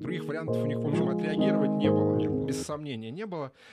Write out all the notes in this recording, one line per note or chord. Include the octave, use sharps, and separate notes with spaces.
D#3 A#3 G#4
A#2 A#3 G#4 C5 D#5
F3 G#3 F4
D#3 G#3 C4 G#4 D#5
G#2 D#3 A#3 G#4 C5
D#3 C4 G#4